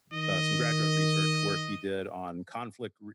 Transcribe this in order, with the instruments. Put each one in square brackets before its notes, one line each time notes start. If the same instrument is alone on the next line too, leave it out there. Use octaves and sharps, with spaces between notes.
[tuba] D#3 [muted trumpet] D#5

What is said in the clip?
uh, some graduate research work he did on conflict